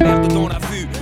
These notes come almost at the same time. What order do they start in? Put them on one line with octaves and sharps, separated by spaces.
E4 E3 A4